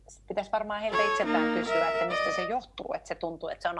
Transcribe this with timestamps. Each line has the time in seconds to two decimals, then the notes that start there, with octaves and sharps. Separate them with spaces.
0.89 A4 C#5
1.25 A#3 D#4
1.65 A#4 E5
2.10 D5 D#5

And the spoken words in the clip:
pitäisi varmaan heiltä itseltään kysyä, että mistä se johtuu, että se tuntuu, että se on